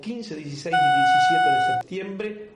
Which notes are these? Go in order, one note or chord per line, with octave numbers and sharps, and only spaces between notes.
F#5